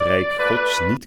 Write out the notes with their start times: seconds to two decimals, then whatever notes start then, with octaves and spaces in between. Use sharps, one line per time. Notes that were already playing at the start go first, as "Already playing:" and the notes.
Already playing: D5
0.37 A3 F4 B4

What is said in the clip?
rijk Gods niet